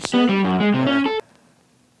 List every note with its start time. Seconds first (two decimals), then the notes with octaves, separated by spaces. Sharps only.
0.14 B3
0.29 G3
0.44 F#2
0.60 G#3
0.74 C3
0.87 C#4
1.06 A4